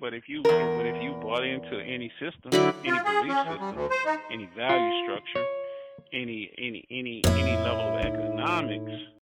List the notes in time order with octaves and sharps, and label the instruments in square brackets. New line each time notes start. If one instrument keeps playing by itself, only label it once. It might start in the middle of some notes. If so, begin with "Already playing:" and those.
[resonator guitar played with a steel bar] E2 A#4
[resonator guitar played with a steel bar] D3 [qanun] F#3 E4 D5
[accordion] F4
G#4
C#4
E3
G3
D2
C5
D#4
[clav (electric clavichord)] F4
C#5
[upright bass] F2 A#3 [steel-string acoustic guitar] A2 E4
[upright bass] D#4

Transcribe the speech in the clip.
But if you but if you bought into any system, any belief system, any value structure, any any any any level of economics